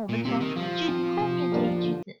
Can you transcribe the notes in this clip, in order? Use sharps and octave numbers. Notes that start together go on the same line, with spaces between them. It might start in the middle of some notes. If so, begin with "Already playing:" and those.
A#2
C3 G3 C4
D#3
F3 G3
C4 F4
C3
G3 A#3 D4 F4
D3